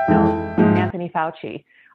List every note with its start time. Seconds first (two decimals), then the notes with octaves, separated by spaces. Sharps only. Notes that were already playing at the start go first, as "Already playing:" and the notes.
Already playing: E5 G5
0.08 F2 E3 G#3
0.57 G#2 F3 G#3